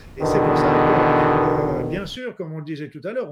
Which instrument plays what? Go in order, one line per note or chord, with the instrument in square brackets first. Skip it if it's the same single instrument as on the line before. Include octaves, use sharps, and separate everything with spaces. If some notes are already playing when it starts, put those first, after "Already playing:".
[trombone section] E2 B2 D3 D#3